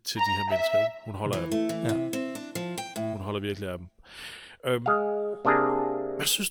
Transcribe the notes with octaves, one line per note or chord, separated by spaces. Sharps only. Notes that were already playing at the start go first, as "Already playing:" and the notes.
A#5
E5
E3
A3
E3
C3
C4
D4
F3
G5
A2
G#3 F5
C3 A#3 D4 G#4 A#5